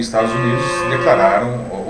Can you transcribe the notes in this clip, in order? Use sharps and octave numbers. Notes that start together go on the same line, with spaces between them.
F3 C5 C#5